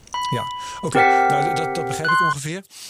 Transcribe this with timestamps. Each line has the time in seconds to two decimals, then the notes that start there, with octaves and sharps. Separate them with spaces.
0.14 B5
0.95 C4 G4 A#4 F#5 G5 B6
2.05 C6 F#6